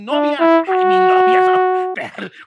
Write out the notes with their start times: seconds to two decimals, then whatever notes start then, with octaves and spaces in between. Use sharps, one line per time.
0.12 D4
0.40 E4
0.69 F#4